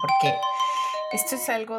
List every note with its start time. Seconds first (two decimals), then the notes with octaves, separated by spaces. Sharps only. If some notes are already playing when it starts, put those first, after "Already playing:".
Already playing: C6
0.09 G5
0.26 D5
0.43 C6
0.60 C6
0.77 C6
0.94 D#5
1.11 F#5
1.28 B5